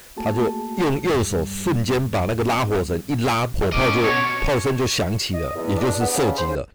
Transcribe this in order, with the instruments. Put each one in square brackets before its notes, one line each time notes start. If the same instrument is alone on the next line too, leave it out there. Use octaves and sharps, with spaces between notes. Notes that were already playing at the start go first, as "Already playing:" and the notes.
[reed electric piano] A3 A#3 F#4 G#4 A5
[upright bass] A#1 B2
G2
E2 G3
A1 C4
G2
[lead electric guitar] C#4 D#5 [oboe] D6
[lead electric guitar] B2 [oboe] C#5
[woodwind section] D#5
E2
D4
B3
C#3
C5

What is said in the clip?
他就用右手瞬间把那个拉火绳一拉，火炮就炮声就响起了，也就是射击了。